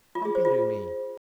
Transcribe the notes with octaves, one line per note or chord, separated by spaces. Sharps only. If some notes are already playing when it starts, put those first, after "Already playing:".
F4
G#4
C5
F4